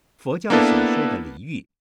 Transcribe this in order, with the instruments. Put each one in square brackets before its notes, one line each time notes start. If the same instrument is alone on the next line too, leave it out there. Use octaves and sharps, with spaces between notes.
[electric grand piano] A#3 B3 D4 E4 A4 B4